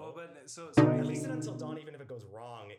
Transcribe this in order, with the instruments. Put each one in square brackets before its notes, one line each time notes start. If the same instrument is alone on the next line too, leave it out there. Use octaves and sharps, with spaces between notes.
[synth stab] B2 D3 D#4